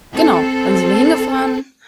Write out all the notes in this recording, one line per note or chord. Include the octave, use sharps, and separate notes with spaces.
C4 A4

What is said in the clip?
genau, dann sind wir hingefahren,